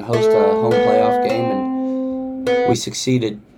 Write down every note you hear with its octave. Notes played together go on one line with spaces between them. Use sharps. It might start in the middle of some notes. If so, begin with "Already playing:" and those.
A3
B3
C4
B3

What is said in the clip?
host a home playoff game, and we succeeded.